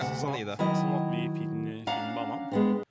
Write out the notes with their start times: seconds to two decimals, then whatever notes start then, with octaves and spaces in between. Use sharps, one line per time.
0.01 D2 C3 E5 F#5 A5
0.27 G#5
0.59 D#3 F#3 E4 D#5
1.87 C#4 D4 F5 F#5 A#5
2.51 G#3 B3 C4